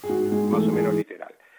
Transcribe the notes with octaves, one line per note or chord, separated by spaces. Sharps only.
G#4
G#2 F#4
G#3 G#4
G#4
E3 A3 A4
G#3 G#4